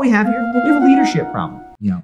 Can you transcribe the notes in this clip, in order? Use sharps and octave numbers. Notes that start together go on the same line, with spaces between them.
B3 F5
A#3
B3 F5
D4
F4 F#5
D4
D#4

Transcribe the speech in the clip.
we have here? We have a leadership problem. Yeah.